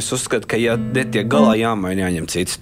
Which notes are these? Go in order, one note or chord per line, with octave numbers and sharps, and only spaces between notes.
B2 A3
A3 C5 G5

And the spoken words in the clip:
Es uzskatu, ka, ja netiek galā, jāmaina, jāņem cits.